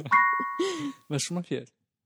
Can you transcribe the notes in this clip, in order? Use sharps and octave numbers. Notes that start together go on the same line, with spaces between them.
B5 C#6 F#6 A#6 C7